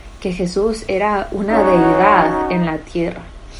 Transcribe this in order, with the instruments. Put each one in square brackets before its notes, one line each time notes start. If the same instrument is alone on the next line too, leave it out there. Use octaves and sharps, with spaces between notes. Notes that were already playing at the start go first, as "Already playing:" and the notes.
[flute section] C#4 F#4 C#5 [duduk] D#4